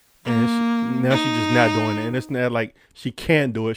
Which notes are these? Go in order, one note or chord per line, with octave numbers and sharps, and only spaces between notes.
A#3
D#4